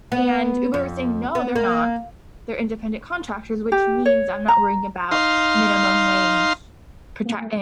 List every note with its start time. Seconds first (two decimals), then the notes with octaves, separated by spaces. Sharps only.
0.12 B3
0.74 F2
1.35 B3
1.55 A#3
3.72 G4
4.06 C#5
4.48 A#5
5.11 D#4 F5 C6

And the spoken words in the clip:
And Uber was saying, no, they're not. They're independent contractors, which means I'm not worrying about minimum wage, protect mm-hmm.